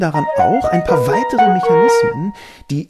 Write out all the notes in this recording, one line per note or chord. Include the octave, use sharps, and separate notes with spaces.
A#5
D#5
C#5
F#5
F5
D#5
F#5
A#4 B4
G#4
A#5
F#5
G#4
A#4 C#6
A#5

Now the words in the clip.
daran auch ein paar weitere Mechanismen, die